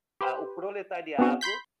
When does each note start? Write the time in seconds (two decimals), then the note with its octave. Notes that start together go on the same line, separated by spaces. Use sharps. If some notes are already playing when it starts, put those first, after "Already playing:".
0.21 G4 B4 C5
1.19 B3 C4 D4 F#4 G#4
1.41 B5 C6 G6 B6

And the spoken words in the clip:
Ah, o proletariado,